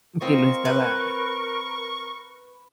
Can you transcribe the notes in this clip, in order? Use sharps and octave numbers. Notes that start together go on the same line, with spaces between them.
C4 F4 A#4 D#5 C#6
B4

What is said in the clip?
que lo estaba